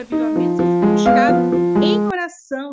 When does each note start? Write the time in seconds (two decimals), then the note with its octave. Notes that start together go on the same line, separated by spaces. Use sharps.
0.12 D#4
0.36 F3
0.59 F3
0.82 G#3
1.05 B3 F5
1.28 F3
1.52 F3
1.75 G#3